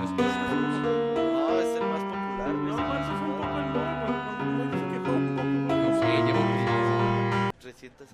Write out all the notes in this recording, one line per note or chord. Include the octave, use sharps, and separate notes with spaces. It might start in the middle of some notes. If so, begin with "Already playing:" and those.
Already playing: F#2
B3
D3
A#3
E4
A#3
G3
G3
D3
D2
G3
D2
B3
B3
C#3
F#3
C#3
C#3
E4
A#2
G3
A#2
G3
G3